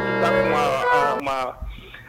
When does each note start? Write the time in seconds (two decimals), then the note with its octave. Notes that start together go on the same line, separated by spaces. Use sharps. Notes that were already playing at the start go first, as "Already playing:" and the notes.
Already playing: C2 B2 G3 A#3
0.29 C#5
0.46 B4
0.64 C5
0.82 B4
0.99 B2 F#3 A#3 A4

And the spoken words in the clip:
que está com uma, uma